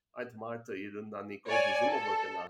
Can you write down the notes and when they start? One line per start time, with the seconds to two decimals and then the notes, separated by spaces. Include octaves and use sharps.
1.47 C#5 D5 G#5
1.88 A4